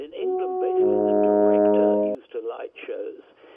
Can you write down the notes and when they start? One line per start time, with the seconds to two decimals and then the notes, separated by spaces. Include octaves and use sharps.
0.21 F#4
0.81 G#2